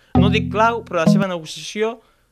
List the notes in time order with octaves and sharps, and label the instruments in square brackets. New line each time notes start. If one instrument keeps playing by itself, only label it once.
[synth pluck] F2 C3 F3 B3
E3 G#3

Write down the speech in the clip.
No dic clau, però la seva negociació